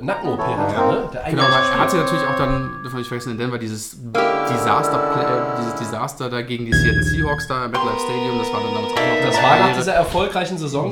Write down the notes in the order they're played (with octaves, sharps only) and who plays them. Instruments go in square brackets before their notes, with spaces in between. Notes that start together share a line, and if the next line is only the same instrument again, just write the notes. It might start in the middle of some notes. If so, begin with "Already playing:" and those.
[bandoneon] A#5
B3
E3 E4 A4 C#5
G2 D3 D4 D#4
A#3 C4 D#4 A#4
[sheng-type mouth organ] C4 C#5 [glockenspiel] D6 G#6
[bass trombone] D3 [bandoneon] G#3 C#4 E4 [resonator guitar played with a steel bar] A#3 G4 [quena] E6
[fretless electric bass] A#1 D#2 [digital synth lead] G#6
[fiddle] B3 A#4 [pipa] G4 C6
[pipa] A#3 D4 A4 [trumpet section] D#4 [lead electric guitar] E5
[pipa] D4 A#5 [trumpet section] D#5 F#5 A5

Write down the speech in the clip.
Nacken-OP hatte. Ja. Ne? Der Genau, aber er hatte natürlich auch dann, wir nicht vergessen, in Denver dieses Desaster, äh, dieses Desaster da gegen die Seattle Seahawks da im MetLife Stadium, das war dann damals auch noch Das in der war nach Karriere. dieser erfolgreichen Saison.